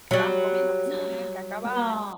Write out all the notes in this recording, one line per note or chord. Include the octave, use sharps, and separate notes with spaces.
F#3 G3